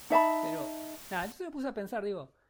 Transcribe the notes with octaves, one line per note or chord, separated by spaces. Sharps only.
D#4 E5 A5 B5